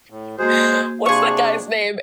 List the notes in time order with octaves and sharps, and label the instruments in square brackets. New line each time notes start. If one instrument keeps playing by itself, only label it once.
[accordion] A2
[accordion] G#3 G#4 C5 [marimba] A#3 F#4
[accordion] C3 D4 [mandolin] G#4 C#6 [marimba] F5 C6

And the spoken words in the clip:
What's the guy's name?